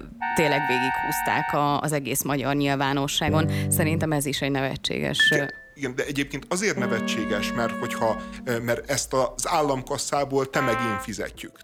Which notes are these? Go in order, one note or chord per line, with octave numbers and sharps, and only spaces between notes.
F#5 G5 A5 A#5
G2 D3
A6
G3 A#3 C#5 D#5
C4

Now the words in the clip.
tényleg végighúzták az egész magyar nyilvánosságon. Szerintem ez is egy nevetséges... Igen igen, de egyébként azért nevetséges, mert hogyha, mert ezt az államkasszából te meg én fizetjük.